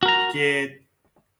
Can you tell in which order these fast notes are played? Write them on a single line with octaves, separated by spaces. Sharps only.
F#4 A#4 A#5